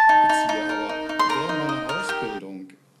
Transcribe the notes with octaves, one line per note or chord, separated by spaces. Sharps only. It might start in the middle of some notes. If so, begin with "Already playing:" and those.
Already playing: A5
D#4
D#4
D#4
A#4
D#4
D#4
C6
A#4 A#5
D#4
D#5
A#4
G4